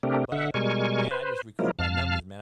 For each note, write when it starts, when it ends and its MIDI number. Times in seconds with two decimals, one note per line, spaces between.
0.03 0.25 48
0.03 0.25 57
0.03 0.25 60
0.03 0.25 62
0.03 0.25 67
0.03 0.25 70
0.32 0.50 50
0.32 0.50 76
0.32 0.50 78
0.54 1.08 47
0.54 1.08 55
0.54 1.08 56
0.54 1.08 70
0.54 1.08 80
0.54 1.08 85
1.11 1.42 71
1.11 1.42 72
1.59 1.71 53
1.59 1.71 54
1.59 1.71 56
1.59 1.71 58
1.59 1.71 64
1.59 1.71 70
1.79 2.19 41
1.79 2.19 77
1.79 2.19 81
1.79 2.19 89